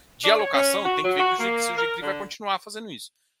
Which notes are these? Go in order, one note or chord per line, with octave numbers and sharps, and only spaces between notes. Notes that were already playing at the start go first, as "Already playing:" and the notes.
D4
C#5
C#4
F#4
F#3
F#4
A#3
A#4
D3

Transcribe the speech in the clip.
de alocação, tem que ver que o GCRI vai continuar fazendo isso.